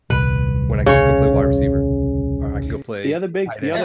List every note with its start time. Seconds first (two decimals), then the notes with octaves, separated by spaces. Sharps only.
0.10 D#1 C2 B4
0.86 C#3 C#5